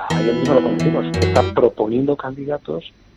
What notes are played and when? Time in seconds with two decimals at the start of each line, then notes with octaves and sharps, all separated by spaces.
0.10 E3 B3
0.45 E3
0.79 E3
1.14 F#2
1.22 F#3
1.36 G3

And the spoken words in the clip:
ayer mismo lo conocimos, que está proponiendo candidatos